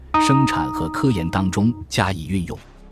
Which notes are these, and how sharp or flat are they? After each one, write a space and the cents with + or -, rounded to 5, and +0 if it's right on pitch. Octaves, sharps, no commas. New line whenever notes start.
D#4 +0 A#5 +0 D#6 +0